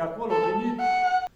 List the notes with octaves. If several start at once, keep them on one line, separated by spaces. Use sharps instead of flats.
A4
F#5